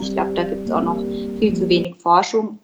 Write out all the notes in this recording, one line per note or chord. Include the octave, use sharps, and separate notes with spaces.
G3 C4
A#3
G3 C4
G3
F3 A#3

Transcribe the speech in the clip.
Ich glaube, da gibt es auch noch viel zu wenig Forschung.